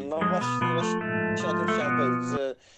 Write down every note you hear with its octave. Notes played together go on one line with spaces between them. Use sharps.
F3 G#3 G#4
B2 B3
B2 F3 B3
A3
G#2 A3
F3
A3
B2 F3 B3